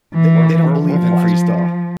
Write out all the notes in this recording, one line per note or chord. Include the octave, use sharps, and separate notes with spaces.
E3
F3